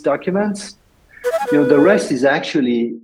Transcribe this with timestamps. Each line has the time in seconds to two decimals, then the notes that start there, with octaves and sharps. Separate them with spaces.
1.24 B4
1.32 E5
1.39 G#5
1.47 B4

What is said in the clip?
documents. You know, the rest is actually